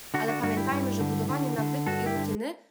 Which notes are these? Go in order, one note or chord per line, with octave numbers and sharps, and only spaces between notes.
D3 D4 F#4
D4 F#4
G2 D4 F#4
E4 G4
G2
D3
D3
D3
G2 F#4 A4
E4 G4
D3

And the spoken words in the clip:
ale pamiętajmy, że budowanie nawyku i rutyny